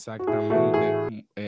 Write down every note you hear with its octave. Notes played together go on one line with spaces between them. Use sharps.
F#4
A2 G#4
E3 A3 F#4
A2 G#4